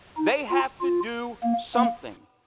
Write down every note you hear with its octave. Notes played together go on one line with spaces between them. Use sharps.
D#4
F4
F4
A#3
A#3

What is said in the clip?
They have to do something.